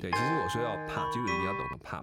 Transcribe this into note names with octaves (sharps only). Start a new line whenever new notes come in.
C3 D#3 G#5 C6 G6 A6
D#3
B5 C#6
G3 C#6 B6 D#7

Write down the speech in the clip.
对，其实我说要怕，就一定要懂得怕。